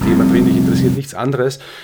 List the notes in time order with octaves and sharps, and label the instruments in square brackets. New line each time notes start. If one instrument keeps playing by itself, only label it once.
[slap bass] F1 C2 F2